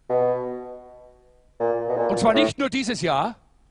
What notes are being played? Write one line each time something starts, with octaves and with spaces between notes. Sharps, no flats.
B2
A#2
B2
A#2
A2